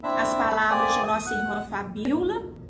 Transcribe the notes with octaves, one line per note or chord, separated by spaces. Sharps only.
C4 D4 E4 E5 E6
B5
A#3 C4 D5 G#5 D#6
D#6
F#5 F#6